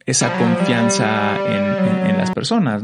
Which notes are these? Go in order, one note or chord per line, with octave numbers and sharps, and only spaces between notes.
G3
F3
F#3
F3
G3
F#3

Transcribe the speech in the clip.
esa confianza en, en, las personas,